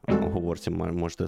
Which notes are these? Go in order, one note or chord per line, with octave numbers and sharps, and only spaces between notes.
G3 G#3 C4 F#4 A4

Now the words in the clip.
оговорці можете